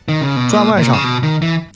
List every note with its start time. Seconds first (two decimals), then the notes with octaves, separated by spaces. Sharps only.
0.08 D#3
0.22 C#3
0.36 B2
0.50 A#2
0.77 A#2
0.93 C#3
1.04 B2
1.23 D#3
1.42 E3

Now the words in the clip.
昨天晚上